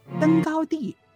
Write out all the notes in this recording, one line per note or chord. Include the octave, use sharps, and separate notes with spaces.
C#3 F3 A#3 C#4 F4